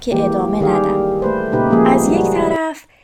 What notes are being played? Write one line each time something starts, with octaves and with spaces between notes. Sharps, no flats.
E3 G#3 A#3 G4
D#3 G3 G4 G#4 F5
A3 B4 C5
A#2 C#3 D#4 G4 B4
F3 G#3 A#3 G#4
G3 G#3 D#4 F#4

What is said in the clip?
که ادامه ندم. از یک طرف